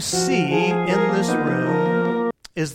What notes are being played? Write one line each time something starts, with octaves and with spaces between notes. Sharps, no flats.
F3 F#4
F3
F3 G#4
G#4
F3 A#4
A#3
B3 D#4
F3
F3 A#4
A#3
A#3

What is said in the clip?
see in this room is